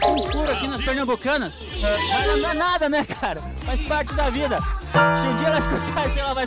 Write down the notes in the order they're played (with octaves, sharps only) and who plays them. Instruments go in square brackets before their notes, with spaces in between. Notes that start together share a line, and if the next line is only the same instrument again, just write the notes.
[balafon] D5 D#5 F5 G5 G#5 C6
[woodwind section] G#3
B5
G5
G#4
D#5
[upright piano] E3 D5 A#5 F6